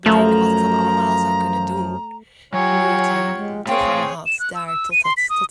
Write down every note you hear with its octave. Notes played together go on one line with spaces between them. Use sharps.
F#2 F3 A3 A#5
F#3 F4 G4 C#5 F#5 G#5
G#3
A2 C4 G#4 C#5 F5 G5
E7
F#6
E6
E6
D#7
C6
B6
D#6